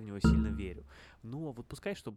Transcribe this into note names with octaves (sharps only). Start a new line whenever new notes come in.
C#2 E3 A3 F6